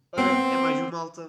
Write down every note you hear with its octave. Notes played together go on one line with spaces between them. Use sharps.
B3 C4